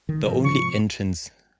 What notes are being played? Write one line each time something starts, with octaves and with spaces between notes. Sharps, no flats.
D#3
G#2 C3 F3
C#6